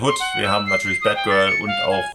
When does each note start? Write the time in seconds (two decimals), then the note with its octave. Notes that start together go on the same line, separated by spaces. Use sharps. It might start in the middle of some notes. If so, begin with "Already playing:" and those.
0.08 C6
0.20 F#5
0.44 E6
0.67 C7
0.85 C7
1.01 D#6
1.15 G5
1.30 A6
1.47 C#7
1.67 F5
1.91 G#5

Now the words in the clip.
Hood, wir haben natürlich Batgirl und auch